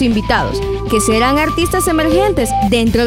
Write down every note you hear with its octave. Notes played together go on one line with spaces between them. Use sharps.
B5
G4
D6
D6
C5
G5